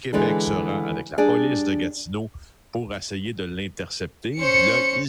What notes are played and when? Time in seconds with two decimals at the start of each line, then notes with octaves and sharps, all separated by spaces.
0.13 D3 E3 G#3 D4 A4
1.18 G3 D4 G#4 D5
4.39 C#4 C5 C#7